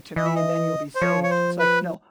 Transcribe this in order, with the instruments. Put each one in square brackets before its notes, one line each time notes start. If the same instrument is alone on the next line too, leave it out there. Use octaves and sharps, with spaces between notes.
[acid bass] E3 [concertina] D#5
[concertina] E5
D#5
C5
[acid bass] F3 [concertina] C#5
[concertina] C#5
C5
B4